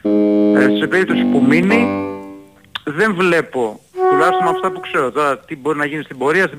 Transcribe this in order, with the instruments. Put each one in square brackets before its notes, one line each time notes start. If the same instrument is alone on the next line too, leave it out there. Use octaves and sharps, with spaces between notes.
[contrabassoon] G#2
G1
G2
[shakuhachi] F#4